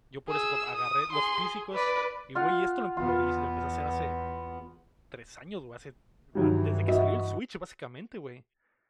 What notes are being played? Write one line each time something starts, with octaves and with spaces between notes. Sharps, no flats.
G#4 E6
D#6
G#4 C6
G#4
B4 D5
F4 F5 F#5
E2 B3 F4
G2 D#3 E3 F#3 G3
F#4 D#5 E5